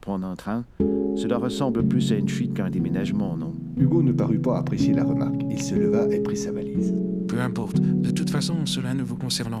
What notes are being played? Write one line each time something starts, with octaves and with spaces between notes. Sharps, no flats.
G#3 C#4 F#4 A4
C#3 F#3 A3
E3 B3 E4
C#3 E3 B3
B2 G#3 C#4
G#3 C#4 G#4
F#3 A3 E4 A4
D3 F#3 B3 F#4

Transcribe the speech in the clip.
prendre un train. Cela ressemble plus à une fuite qu'à un déménagement, non? Hugo ne parut pas apprécier la remarque. Il se leva et prit sa valise. Peu importe. De toute façon, cela ne vous concerne en